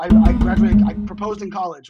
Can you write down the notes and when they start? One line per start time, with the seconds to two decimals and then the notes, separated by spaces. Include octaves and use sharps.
0.10 A3
0.25 B3
0.41 A#3
0.56 A3
0.72 G#3